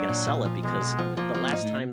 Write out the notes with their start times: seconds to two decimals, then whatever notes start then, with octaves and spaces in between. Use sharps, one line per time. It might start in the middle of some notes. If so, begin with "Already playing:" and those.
Already playing: F#3 D4
0.09 A#2
0.27 A#2
0.45 F3
0.63 B1 G#3
0.81 B1
0.99 F3
1.17 F3 A#3
1.35 F3
1.53 D#4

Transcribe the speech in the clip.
got to sell it because th- the last Mhm. time